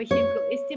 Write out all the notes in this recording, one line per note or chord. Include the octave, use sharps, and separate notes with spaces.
C#5